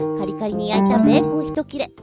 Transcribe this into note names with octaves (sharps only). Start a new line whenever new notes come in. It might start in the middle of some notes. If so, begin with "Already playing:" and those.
Already playing: D#3
F3
G3
A3
D3
D#3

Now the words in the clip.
カリカリに焼いたベーコン1切れ。